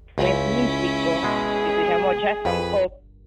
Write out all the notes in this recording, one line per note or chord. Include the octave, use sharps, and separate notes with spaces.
C#2 C#4 E4
B2 G#3 G#4
F2 B4